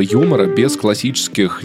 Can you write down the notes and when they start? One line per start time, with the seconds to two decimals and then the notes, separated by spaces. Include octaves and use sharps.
0.09 G#4
0.27 G4
0.64 D4